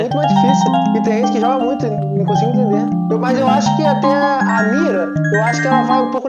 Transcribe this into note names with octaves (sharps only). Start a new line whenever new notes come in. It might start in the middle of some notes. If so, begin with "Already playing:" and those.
D3 G5
F5 G#5
G3
G5 A#5
F3 G5 A#5
G5 A#5
C4
F5 G#5
G#3
G#3
D4 G5
D4 G5
D4 F5
D3
D3
F3
G#5
D3 G5
G#3
D4
F3
D4
A#3
G#3 F5 G#5
D3 G5 A#5
G#3 G5 A#5
D4 G#5 C6
D4 G#5 C6
G3 G#6
A#6
G3 F6 G#6
D4
D4
D#3
G#6
D#3 G6 A#6
G#6 C7
D4
G6 A#6
A#3 G#5 C6
D4 G#5 C6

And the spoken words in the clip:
É muito mais difícil. E tem gente que joga muito, não consigo entender. Eu, mas eu acho que até a mira, eu acho que ela vai um pouco